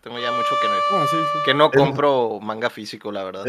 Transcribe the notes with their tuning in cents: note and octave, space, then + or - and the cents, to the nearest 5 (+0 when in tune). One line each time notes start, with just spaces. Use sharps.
D5 -5